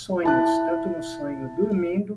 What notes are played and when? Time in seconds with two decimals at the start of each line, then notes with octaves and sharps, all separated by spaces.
0.23 E4 A5 F#6